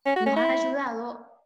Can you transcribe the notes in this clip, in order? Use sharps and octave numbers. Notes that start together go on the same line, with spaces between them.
C#4
F#4
C#4
E4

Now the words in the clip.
nos ha ayudado